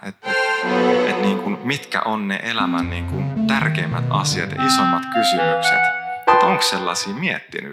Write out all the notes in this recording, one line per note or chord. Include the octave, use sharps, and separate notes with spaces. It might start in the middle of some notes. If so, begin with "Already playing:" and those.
A4 C5 G5 C6 F6
D#2 F#3 B3 F4 A4
C4
F2
C#3
A3
D#3
B2
D3
G2
C4
F5
E3
F#5
B4 G5 A5 C6 D#6